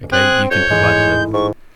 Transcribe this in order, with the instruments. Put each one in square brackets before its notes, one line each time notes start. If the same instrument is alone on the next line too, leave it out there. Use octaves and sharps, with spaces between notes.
[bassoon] C4 [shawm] G#4 [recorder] F#6
[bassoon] F2 [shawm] C#5 [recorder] G6
[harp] A1 G#2 [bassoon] G#3
[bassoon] G#2 [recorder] C#6